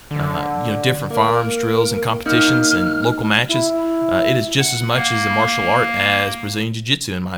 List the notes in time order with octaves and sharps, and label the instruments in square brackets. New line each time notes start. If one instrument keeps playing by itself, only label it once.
[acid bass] D3
[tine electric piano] A#3 [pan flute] A#4
[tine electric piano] A#3 [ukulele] D#4 [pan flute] F6
[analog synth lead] E4
[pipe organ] F#5
A#3